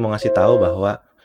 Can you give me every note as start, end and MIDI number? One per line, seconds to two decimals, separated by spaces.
0.23 0.72 64
0.23 0.72 72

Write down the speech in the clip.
mau ngasih tahu bahwa